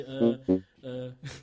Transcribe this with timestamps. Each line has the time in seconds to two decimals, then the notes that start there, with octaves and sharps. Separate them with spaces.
0.21 A#2
0.49 F#2